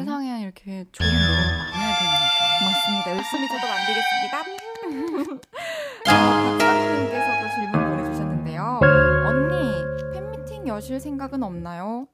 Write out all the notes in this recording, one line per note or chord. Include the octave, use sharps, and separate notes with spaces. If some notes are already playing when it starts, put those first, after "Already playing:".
E2 G#6 A6
F5 A5 D6
A#5
F#5 G5 B5 G6
G#2 G#4 F5 C6
A#4 E5
G#5
D#2
D2 C5 C#5 F6 G#6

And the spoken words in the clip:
세상에 이렇게 좋은 노래가 많아야 됩니다. 맞습니다. 열심히 저도 만들겠습니다. 어, 박선희님께서도 질문 보내주셨는데요. 언니, fan meeting 여실 생각은 없나요?